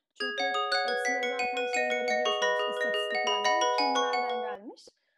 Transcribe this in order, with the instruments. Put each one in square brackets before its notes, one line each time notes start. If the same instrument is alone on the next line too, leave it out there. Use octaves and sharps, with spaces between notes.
[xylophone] G#4 G#6
C#5 F#5
G#4 D#6
C#5 F#6
F#5
B4 G#6
F#5 B6
B4 C#7
F#5 D#7
B4 D#7
D#5 F#5 D#7
B4 C#7
D#5 F#5 C#7
G#4 C#6
B4 D#5 B5
G#4
B4 D#5
G#4
D#5 F#5
G#4 B5
D#5 F#5 B5
B4 B5
F#5 G#5
B4 C#6
F#5
B4